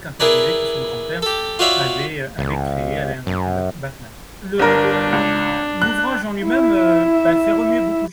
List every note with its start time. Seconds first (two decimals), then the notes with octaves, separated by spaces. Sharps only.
0.20 E4 G#4 A#4 B4 D5
1.22 G4 A4
1.59 F4 F#4 C#5 D5 E5 F5
2.38 C#2
3.27 F#2
4.59 G1 D4 A#4
5.12 C#2
5.82 F#6
6.43 E4 E5